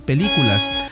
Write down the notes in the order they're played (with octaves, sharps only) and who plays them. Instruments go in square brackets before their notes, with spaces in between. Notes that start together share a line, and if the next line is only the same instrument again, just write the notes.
[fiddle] C#4 G#5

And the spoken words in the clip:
películas.